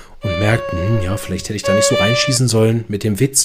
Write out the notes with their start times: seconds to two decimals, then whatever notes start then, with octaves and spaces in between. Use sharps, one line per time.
0.24 D5
0.52 C#5
1.64 C#5
1.92 D5